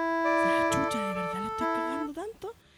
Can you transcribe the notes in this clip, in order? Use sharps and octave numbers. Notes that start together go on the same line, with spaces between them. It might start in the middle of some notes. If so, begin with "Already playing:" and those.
Already playing: E4
D5
A4
A4
E4